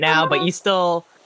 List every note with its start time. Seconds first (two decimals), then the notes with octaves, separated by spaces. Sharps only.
0.07 A#4
0.15 D#4
0.22 C5
0.30 F#4